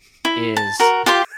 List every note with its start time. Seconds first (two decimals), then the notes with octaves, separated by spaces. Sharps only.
0.25 E4
0.57 A5
0.79 F#4 A#4
1.06 F4 G4 G5 C6